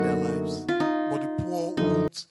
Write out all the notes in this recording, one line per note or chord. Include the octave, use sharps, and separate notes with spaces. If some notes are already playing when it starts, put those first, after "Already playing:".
Already playing: F#2 D3 F#3 A#3 B3 D#4 F#4
F4
D#4
F#2 D3 F3 D#4